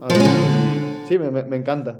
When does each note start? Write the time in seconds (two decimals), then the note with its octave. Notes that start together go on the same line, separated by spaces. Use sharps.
0.10 F3
0.15 G#3
0.20 C#4
0.25 D3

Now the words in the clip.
alguno y sí, me, me encanta.